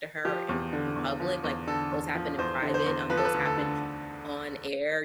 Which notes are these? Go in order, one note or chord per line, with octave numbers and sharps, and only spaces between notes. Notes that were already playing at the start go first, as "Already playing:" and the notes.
F3 G4
E2
D3
E2
F3
E2
D3 A4
E2
F3
E2 C5
D3
C5
E2
F3 B4
A4
B4
D2
A4
D3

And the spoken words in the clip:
to her in, in public, like those happened in private. Um, those happened on air.